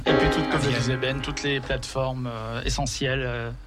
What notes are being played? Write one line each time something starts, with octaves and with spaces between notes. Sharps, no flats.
C4 C#4 D#4 G4 G#4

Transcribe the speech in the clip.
Et puis toutes, comme le disait Ben, toutes les plateformes euh, essentielles.